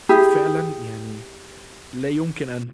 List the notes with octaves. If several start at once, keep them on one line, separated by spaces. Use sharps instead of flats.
E4 G4 G#4